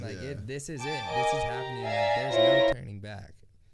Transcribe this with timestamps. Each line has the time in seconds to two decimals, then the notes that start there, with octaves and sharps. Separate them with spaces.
0.79 G5 A5 D6
1.09 A#4 D#5 G#5 D6
1.46 G4 A#5
1.83 D5 E5 F5 G#5 A#5
2.29 E4 F4 A#4 C5 C#5 A#6